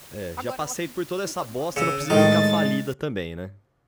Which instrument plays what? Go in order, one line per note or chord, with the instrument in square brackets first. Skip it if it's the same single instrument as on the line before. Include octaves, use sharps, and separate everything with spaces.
[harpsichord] C#3 [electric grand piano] E6 C#7
[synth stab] A2 D#3 [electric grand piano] G#3 D4 [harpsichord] D#4 [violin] A6